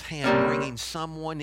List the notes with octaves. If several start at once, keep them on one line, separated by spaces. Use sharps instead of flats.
C3 G3 A#3 C#4